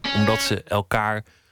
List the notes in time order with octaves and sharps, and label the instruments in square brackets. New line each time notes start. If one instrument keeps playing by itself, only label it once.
[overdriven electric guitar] C#4